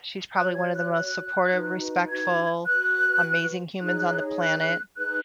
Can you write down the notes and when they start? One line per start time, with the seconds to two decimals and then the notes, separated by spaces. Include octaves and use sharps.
0.36 F#4 C#5 F#6
0.55 G#6
0.75 F#6
0.93 F#6
1.52 D#4 F#4 B4
2.09 G#6
2.66 F#4 B4 F#6
3.81 D#4 G#4 C#5 F#6
4.39 F#6
4.96 D#4 G#4 B4 F#6